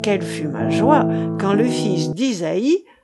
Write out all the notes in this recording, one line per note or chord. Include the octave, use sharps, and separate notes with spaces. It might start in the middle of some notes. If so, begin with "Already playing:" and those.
Already playing: A2 E3 A3
A2 E3 A3
D#3 F#3 B3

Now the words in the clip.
quelle fut ma joie quand le fils d'Isaïe,